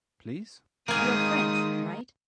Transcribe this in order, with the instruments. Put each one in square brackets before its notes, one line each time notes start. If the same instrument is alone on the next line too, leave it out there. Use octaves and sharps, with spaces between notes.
[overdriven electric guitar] D#3 C4 [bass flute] G#3 [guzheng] A#3 G#5 [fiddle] D#6